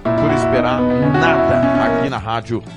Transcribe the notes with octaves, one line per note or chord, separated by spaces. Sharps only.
A#2 E4
E4
F#4
E4
B2 D#4
B3
B3
B2 C#4
F#4
E4
E4
B2 E4
C#4
C#4
A#3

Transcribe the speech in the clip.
por esperar nada aqui na Rádio